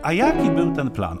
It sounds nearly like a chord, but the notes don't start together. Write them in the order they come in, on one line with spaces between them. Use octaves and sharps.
E4 G#4 F#4 E3 C#4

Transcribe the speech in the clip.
A jaki był ten plan?